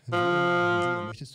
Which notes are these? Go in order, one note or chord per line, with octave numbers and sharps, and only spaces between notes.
F3